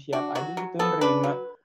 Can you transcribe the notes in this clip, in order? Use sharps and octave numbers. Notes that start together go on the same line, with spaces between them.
D4 F#4
F#3 F#4
F#3
B3 A4
D4 B4
F#3